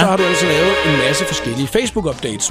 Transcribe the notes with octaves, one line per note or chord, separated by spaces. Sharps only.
D#4 G#4 A#4 C5 C#5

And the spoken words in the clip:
så har du altså lavet en masse forskellige Facebook-updates.